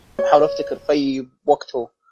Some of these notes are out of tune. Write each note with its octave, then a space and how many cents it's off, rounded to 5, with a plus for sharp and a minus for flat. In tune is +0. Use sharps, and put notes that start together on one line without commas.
C#5 +15